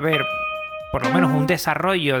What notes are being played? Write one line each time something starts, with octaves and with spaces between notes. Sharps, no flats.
D#5
C4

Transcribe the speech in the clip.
ver por lo menos un desarrollo